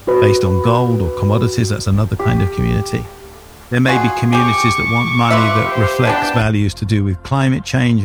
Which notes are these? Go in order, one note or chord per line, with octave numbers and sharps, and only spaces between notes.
F#4 B4
G4
F4 F#4 G#4
G4 G#4 C#6 D6
F4 B4 E5
G4 C5
E3 B3 D4 G5 A5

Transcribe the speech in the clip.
based on gold or commodities, that's another kind of community. There may be communities that want money that reflects values to do with climate change